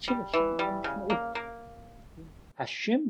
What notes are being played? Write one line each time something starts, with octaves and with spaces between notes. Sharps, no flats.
G3
E3
G3
C#3
A#3
A#3